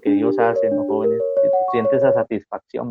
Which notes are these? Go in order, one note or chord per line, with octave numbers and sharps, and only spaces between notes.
D4
G4
A#4
C#5
D4
G4
A#4
C#5
C#5
F#5
C#6
C#5
C#5